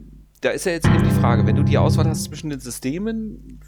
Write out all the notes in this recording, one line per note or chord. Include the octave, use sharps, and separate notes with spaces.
F1 G2 E3 F3